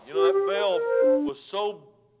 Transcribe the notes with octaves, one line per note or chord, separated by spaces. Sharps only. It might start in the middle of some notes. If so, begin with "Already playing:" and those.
G4
G4
A#4
A#4
C5
D4